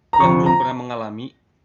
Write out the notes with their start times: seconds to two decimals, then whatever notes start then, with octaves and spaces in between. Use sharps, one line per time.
0.13 A#5
0.20 F2 D3 F3 C#6
0.46 A#5